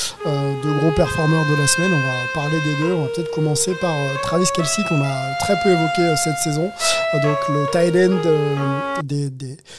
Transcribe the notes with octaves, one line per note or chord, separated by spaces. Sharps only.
G#4
G#4
C5
C5
A#4
A#4
C5
C#5
E5
F5
E5
C#5
A#4
G#4
C#4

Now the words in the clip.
euh, deux gros performeurs de la semaine. On va parler des deux. On va peut-être commencer par euh, Travis Kelsey qu'on a très peu évoqué euh, cette saison. donc le tight end des, des,